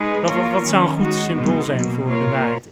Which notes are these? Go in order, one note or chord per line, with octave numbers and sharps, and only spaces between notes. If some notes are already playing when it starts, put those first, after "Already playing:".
Already playing: G#3 D#4 G#4 B4
F3 A#3 F4 A#4 C#5
D#3 F#3 C#4
G#3 D#4 F#4
B2 G#3 B3 D#4
B2 F#3 A#3
A#3 F4 A#4 C#5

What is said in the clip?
Wat, wat, wat, zou een goed symbool zijn voor de waarheid?